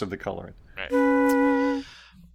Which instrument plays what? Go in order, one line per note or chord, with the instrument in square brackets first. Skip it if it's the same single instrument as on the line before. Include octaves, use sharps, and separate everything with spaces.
[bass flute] C#4 [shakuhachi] B4